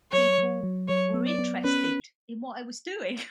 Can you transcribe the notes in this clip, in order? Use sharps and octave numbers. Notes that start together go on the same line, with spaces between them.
F#3 C#5
F#3
F#3
F#3 C#5
B3
D5
B3
C#4 B4